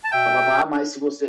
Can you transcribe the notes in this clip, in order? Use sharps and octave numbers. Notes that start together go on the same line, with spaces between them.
A5
B2 E5 G5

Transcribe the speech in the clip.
papapá, mas se você.